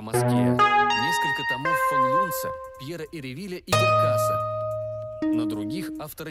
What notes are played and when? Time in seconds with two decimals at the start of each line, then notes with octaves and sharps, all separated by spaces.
0.14 B2
0.59 G#4
0.90 A#5
1.65 C5
3.73 A2 D#5
5.22 D#4